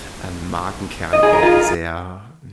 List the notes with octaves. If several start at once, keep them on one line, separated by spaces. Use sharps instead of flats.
D#5
G#4
A#4
F4